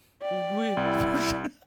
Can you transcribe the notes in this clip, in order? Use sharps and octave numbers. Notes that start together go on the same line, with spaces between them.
D5 G5
C2 E4